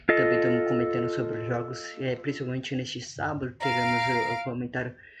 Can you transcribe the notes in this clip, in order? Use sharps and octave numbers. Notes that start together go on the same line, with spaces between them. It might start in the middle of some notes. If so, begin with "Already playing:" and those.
F4 A4 D#5
F5 A#5 D7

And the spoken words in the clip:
Também estamos comentando sobre os jogos. É, principalmente neste sábado teremos o, o comentário